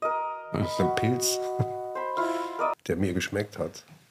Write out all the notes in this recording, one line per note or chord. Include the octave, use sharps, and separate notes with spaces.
A#4 D#5
B5
F#4
C5 B5
E4 F4 F5
A#4 D5 D#5 E6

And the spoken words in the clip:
Mit einem Pilz, der mir geschmeckt hat.